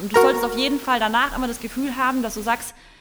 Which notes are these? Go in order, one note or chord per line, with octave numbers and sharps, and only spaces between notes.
F#4 A#4 A#5